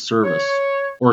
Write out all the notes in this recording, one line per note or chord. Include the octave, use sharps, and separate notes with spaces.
C#5